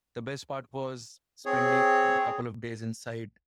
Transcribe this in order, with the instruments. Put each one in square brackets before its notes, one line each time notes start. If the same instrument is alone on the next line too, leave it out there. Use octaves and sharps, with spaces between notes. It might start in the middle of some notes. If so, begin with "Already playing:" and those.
[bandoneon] C4 G#4 C#5